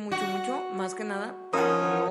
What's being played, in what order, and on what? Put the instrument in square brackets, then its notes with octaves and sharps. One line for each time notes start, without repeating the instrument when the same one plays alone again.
[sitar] F#4
[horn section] F3 C#4 D#4 [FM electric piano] A#4 F#5 [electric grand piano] D#6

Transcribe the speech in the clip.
mucho, mucho, más que nada para que no